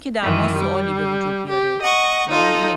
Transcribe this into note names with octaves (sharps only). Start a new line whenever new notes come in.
F#2 D#3 E3
G3
G4
D#5 F#5 C#6
D#4 F4 A4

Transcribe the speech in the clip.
که در ما سوالی به وجود بیاره و اون اینه